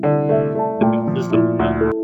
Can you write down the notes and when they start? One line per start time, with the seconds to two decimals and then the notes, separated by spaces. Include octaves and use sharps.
0.03 D3
0.29 A3
0.55 A3
0.81 A#2
1.07 F3
1.34 A#2
1.60 D2